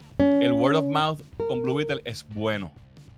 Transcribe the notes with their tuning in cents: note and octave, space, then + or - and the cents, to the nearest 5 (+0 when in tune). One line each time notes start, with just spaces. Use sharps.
C#4 +25
A#4 -20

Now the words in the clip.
el word of mouth con Blue Beetle es bueno.